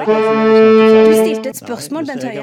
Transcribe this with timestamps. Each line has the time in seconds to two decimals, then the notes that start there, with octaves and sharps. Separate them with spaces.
0.07 A3